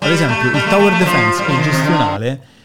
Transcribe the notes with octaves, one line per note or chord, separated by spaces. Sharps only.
G3
A3
G3
A3
A3
A3
G3
F3
G3
F3
D#3
C3
D3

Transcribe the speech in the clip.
Ad esempio, il tower defense e il gestionale,